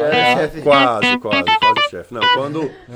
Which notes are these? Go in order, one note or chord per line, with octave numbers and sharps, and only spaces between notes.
B3
C#4
B3
C#4
A4
B4
D5
B4